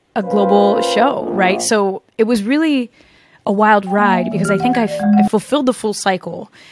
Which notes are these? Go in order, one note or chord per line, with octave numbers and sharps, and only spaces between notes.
A#2 C#4 F4 B4 C5
A#1
G5
A#3
E5
E3
G4
F#5
G#6
D5
G#3
F#5